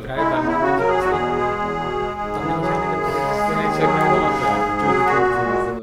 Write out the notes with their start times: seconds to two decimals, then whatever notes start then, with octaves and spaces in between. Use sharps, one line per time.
0.16 G#3 E4
0.31 D#4
0.37 E2
0.47 E4
0.57 C#3 F#4
0.77 F#3 A#4
0.88 G#4
0.98 E2 F#4
1.12 G#4
1.18 B2
1.39 G#3
1.59 E2
1.80 B2
2.00 G#3
2.20 G#2
2.40 E3
2.60 F#3 G#4
2.82 F#2
3.01 C#3
3.22 G#3
3.43 D#2
3.63 D#3
3.83 F#3
4.03 D#2
4.24 C#3
4.44 G#2
4.64 G#2
4.85 F#3
5.06 A#2 F#4
5.26 A#2
5.46 G#3